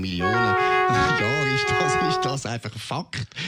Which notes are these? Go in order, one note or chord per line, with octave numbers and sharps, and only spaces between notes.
F#4 C#5
A#4
A#4
G#4
G#4
C#4
A#4
G#4
F#4